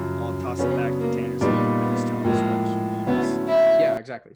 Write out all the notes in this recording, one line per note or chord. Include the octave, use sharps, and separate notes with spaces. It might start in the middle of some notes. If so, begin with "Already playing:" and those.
Already playing: F#2 C#3 F3
C#3 F#3 B3 C#4 D4
A#3
A#2 G3 B3 D#4
B3
A2 F3 G#3 A#3
D3 F#3 A3 B3 C#4 E4
E4